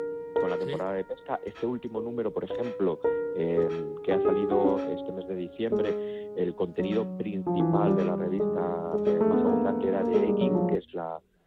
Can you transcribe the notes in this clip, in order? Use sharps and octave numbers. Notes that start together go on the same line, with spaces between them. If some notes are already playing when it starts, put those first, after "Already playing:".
Already playing: A#4
A#4
A#4
B4
A#4
G#4
G4
G#4
F#4
C#4
G#3
F#3
F3
E3
F3
G3
G#3
G#3
G#3
A3
B3
A#3
A#3
G#3
G3
F#3
F3